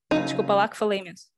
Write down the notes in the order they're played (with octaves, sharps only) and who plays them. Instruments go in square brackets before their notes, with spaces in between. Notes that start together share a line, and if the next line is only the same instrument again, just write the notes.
[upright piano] C#3 F#3 A#3 [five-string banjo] D#4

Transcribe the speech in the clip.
Desculpa lá que falei imenso.